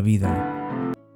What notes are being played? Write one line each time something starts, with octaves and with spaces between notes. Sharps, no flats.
G2 D3 G3 B3 E4
C3 F3 A3